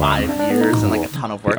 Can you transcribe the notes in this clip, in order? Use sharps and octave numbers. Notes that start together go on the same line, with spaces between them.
C4
D4
D4
B3
D#4